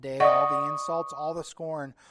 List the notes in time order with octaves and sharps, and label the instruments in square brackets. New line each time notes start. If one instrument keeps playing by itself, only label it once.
[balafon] D5 D#5 F#5 [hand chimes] C#6 D#6